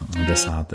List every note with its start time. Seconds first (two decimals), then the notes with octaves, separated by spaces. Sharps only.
0.16 D#4
0.27 F3 C#4